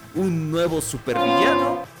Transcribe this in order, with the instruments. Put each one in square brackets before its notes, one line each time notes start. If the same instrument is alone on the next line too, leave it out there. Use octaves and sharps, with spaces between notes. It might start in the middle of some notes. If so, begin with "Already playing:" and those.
[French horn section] F3 B3 C#4 [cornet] F4